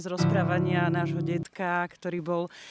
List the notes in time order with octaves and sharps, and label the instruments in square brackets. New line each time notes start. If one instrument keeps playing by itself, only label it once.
[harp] A2 D3 F3 E4 F#4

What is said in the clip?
z rozprávania nášho detka, ktorý bol,